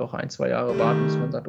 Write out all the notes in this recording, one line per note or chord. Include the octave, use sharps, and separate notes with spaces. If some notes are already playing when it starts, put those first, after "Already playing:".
D#3 G3 A3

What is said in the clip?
auch ein, zwei Jahre warten, bis man sagt,